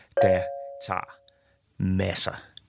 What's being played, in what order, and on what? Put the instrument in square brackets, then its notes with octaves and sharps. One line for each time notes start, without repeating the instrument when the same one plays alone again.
[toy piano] C#5 F5